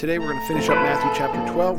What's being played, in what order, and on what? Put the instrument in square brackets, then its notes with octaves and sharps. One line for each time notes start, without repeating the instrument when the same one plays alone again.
[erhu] A#5
[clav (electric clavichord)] E4 B4 [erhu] A4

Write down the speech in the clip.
Today we're going to finish up Matthew chapter 12.